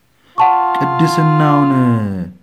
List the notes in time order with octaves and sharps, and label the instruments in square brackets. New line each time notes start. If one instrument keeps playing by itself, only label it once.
[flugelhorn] F4 [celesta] F#5 A5 C#6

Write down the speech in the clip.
ቅድስናውን